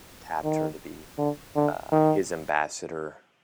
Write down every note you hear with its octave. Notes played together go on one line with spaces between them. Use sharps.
D#3
D3
D3
D#3